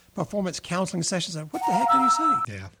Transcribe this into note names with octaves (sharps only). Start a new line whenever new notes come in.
F#5
A#5
F5
A#5
E6